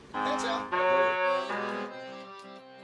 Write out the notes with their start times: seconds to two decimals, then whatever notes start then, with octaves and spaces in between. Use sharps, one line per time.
0.13 G#2 C4
0.71 F#3 C#5
1.48 B2 G#3